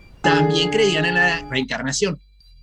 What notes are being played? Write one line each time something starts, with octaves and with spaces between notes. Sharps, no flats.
D3 G#4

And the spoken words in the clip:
también creían en la reencarnación.